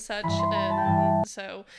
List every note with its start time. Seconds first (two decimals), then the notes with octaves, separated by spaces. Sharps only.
0.23 G2 E3 B5
0.39 C6
0.55 B5
0.70 A5
0.78 G5
0.85 G2 E3 A5